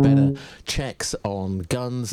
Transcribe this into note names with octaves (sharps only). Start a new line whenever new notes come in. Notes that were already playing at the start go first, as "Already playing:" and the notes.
Already playing: C#3